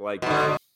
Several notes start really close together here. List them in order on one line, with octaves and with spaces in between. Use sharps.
B2 G#2 D3